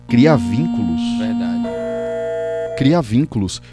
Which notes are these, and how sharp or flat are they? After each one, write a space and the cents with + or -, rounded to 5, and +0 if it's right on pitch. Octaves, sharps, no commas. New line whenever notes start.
A#3 +25 A#5 +0
A#4 +25 E5 +0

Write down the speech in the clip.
Cria vínculos. Verdade. Cria vínculos.